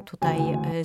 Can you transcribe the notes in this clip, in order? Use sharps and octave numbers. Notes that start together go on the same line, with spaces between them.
D2 C#3 E3 G#5